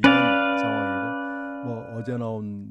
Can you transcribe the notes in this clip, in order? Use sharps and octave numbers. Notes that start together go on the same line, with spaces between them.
C#4 B4 D5 F5